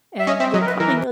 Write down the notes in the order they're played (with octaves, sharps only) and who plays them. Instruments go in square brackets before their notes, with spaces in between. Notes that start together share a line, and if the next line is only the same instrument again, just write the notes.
[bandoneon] E5
[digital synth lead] C#4 [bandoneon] D#5
[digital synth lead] C4 [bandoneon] E5
[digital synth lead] F#3 [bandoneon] D#5
[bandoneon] A#4
B4
[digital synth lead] E3 [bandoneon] A#4